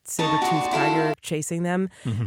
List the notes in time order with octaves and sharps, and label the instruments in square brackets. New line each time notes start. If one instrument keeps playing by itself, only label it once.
[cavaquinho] D#4 A5 C#6
F#4 D5 A5 C6
E4 A4 F5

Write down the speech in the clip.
saber-toothed tiger chasing them Mm-hmm.